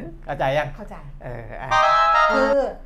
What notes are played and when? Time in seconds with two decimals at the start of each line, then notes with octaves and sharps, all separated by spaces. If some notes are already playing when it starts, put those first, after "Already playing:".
1.71 D#5 G5 A#5 C6 D6
1.82 E5 G#5 E6
2.14 D#5 F5 A#5
2.30 A3 F6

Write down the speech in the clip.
เข้าใจยังเข้าใจเอออะคือ